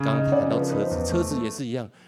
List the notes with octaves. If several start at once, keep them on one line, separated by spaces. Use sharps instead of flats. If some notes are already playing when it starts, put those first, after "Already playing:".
Already playing: C#3
D#4 D#5
C#3 D5
F3 B4
A#4
D#4 B4
C5
E2
A3
A3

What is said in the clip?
刚刚谈到车子，车子也是一样。